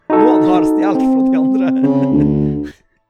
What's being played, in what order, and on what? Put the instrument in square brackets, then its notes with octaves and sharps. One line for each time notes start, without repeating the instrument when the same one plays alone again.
[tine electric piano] D#4 F#4 A4
C4
[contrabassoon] C#3
D2